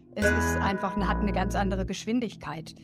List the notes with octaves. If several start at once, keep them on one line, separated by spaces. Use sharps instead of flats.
E2 G#3 B4
A#1